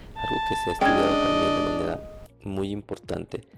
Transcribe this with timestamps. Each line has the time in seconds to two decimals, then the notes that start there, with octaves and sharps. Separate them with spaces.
0.17 A5
0.81 G#3 C#4 D4 D#5 G5 G#6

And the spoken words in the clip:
Algo que se ha estudiado también de manera muy importante